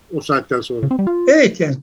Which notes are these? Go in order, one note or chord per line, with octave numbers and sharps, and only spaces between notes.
C#3
C4
G3
F4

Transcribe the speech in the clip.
o saatten sonra. Evet yani